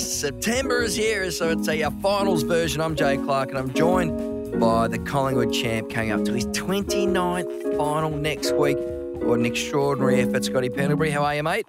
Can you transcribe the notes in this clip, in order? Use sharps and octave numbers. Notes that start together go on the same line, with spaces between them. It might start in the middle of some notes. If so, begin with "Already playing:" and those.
Already playing: B3 F#4 C#5
B3 D#4 G#4 C#5
G#3 B3 D#4
A#3 D#4 G#4
A#3 C#4 F#4 C#5
A#3 C#4 G#4 D#5
F3 A#3 C#4 F#4 A#4
A#3 C#4 G#4 C#5
G#3 D#4 G#4 C#5
B3 F4 G#4 D#5
C#4 G#4 D#5
C#4 F4 B4 D#5
A#3 D#4 F#4 B4
G#3 C#4 F#4 B4
D#3 F#3 C#4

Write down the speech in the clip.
September is here, so it's a, a finals version. I'm Jay Clark and I'm joined by the Collingwood champ coming up to his 29th final next week. What an extraordinary effort, Scotty Pendlebury. How are you, mate?